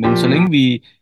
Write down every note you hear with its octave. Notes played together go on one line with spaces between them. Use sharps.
A#2 F3 G4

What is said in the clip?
Men så længe vi,